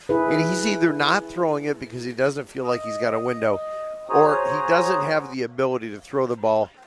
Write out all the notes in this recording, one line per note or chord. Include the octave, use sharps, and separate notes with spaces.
E4 G#4 B4
D#5
F#4 G#4 C5 C#5 A#5 D#6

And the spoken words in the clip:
and he's either not throwing it because he doesn't feel like he's got a window, or he doesn't have the ability to throw the ball